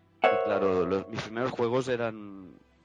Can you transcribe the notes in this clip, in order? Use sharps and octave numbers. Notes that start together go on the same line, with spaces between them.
A#4 C5 C#5 E5 F#5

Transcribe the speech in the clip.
y claro, los, mis primeros juegos eran